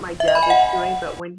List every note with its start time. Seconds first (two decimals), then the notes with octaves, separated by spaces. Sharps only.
0.20 E5
0.28 D#5
0.35 B5
0.43 G#5
0.50 F#5